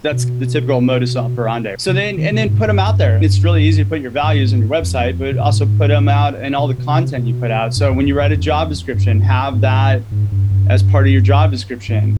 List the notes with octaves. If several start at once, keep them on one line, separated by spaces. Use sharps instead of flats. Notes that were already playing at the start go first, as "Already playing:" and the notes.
B2
C3
D#3
B2
G#2
G2
G2
G#2
F2
B2
G#2
B2
B2
C3
B2
G2
F2
F2
G2
F2
G2
G#2
G#2
G2
G2
G#2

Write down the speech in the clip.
That's the typical modus operandi. So then, and then put them out there. It's really easy to put your values on your website, but also put them out in all the content you put out. So when you write a job description, have that as part of your job description.